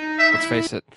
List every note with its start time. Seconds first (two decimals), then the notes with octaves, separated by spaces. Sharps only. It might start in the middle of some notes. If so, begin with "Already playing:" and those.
Already playing: D#4
0.19 E5
0.35 E4